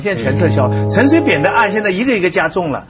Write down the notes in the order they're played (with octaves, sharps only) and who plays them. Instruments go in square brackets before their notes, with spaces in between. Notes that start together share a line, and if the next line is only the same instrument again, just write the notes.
[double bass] G#2 [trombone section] E3 G#3 C#4 G#4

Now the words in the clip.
现在全撤销。陈水扁的案现在一个一个加重了。